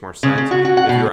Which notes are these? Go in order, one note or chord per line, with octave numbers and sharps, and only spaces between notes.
C#3
C#3
F#4
F#4
F#5
B2